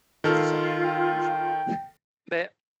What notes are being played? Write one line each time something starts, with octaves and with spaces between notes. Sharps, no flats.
D#3 F4 A4 F6
G5